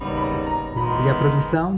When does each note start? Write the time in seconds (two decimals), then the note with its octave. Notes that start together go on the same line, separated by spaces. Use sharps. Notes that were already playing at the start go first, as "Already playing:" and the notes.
Already playing: D#2 C#3 G3 B3 D#4 B5
0.17 B5
0.46 A#5
0.76 E2 D#3 G#3 B3 B5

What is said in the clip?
o, e a produção